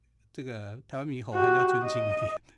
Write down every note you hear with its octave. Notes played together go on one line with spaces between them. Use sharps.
F#4 G4
D#5